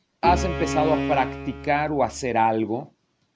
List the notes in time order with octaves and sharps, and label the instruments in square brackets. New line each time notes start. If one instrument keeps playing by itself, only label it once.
[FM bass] D2 [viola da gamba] C#3 C#4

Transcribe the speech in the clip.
Has empezado a practicar o a hacer algo